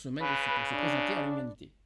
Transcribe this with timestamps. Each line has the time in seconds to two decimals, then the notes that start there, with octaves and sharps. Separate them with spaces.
0.22 C#3 B4
0.72 D4